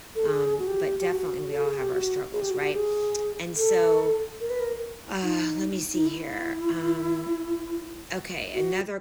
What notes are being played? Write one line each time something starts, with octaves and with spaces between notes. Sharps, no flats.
A4
G#4
F#4
G4
G4
F#4
A4
G#4
G4
F#4
G#4
G4
F#4
G4
G#4
A4
A#4
B4
A#4
D#4
D#4
E4
F#4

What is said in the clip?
um, but definitely we all have our struggles, right? And so, uh, let me see here. Um, okay, another